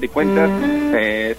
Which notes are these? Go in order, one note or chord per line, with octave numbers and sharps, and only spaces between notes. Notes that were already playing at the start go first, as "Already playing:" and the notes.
G3
D4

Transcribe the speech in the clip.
de cuentas eh,